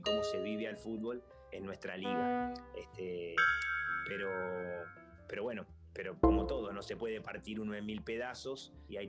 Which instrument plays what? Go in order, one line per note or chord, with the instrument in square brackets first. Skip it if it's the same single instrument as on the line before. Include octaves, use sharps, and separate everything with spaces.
[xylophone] G#4 D#5
[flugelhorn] B3
[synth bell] E6 F6 G6 G#6 C#7
[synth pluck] B1 E4 A4 C5 F5 C6